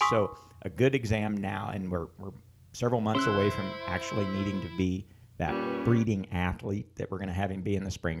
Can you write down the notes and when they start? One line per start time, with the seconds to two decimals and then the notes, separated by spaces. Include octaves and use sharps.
0.01 G#5 C6 C#6 D#6 E6 B6
3.15 C#3 E4 C5 C6 E6 F#6
5.47 A#2 G3 C#4 B4 C#5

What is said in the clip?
So a good exam now, and we're, we're several months away from actually needing to be that breeding athlete that we're going to have him be in the spring.